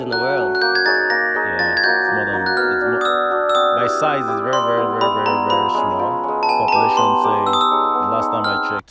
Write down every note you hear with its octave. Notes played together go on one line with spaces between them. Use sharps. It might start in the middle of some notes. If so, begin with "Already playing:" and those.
Already playing: A3 C#4
F#3 F#6
A3 C#4
F#6
A#3 G6
G#6
D#4 G#4 C#5 A6
A#3 A#6
D#4 G#4 C#5
F3 A6
G#6
A#3 D#4 F#4 G6
F3
A#3 D#4 F#4
F#6
B3 F6
D4 F#4
D#6
B3 E6
D4 F#4
E6
C4 D#6
E4 G4
C4
E4 G4
G3 C6
B3 E4
G3 B5
B3 E4 A#5
F3 B5
G#3 C#4
F3
G#3 C#4
A5
B3 G#5
A#5
D#4 G4 B4 A5
B3 C6
D#4 G4 B4
B3 E6
D#6
E6
D#4 G#4 C#5
B3
D#4 G#4 C#5
C4 F6